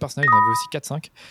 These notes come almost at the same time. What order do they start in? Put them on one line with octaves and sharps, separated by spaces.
A#6 D#6 B5